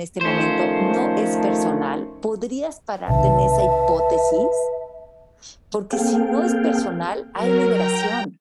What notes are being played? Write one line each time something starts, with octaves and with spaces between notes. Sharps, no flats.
D#3 F3 A3 C#4 C5
B1 C3 D#3 B4 E5 A5
A#3 C4 G#4 A4 F5 G5
F#3 A#4
G5 A#5